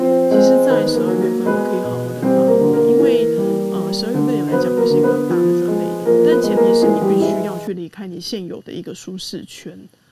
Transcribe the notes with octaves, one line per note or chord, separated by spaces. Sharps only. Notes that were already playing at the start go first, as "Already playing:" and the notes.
Already playing: F3 C4 C5
G#3 C4 C5
D#3 B3 B4
A#3 A#4
F#3
A#3 A#4
G#3 B3 B4
B2
G3 C4 C5
A#3 A#4
D3
A#3 A#4
E3
G3
G3
D3
C5
F#3 B3 B4
A#3 A#4
D3
B3 B4
F3
G#3
F3 A#3 A#4
B3 B4
G#3
A#3 A#4
E3 G#3 G#4
G3 G4
E3 G#3 E4